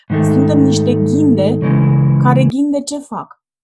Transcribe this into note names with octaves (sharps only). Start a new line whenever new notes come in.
G#2 D#3 A3
C#3 E3 G#3 C#4